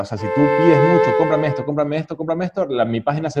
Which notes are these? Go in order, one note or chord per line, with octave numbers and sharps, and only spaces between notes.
A4 C5